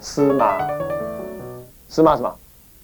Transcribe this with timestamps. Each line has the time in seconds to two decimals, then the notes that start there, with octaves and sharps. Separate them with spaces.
0.19 G#3 A4
0.30 C#5
0.38 D4 D5
0.49 E5
0.59 D3 F#5
0.69 D5
0.80 E2 C#5
0.90 D5
1.00 A3
1.19 F#3
1.39 B2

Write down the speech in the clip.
司马，司马什么？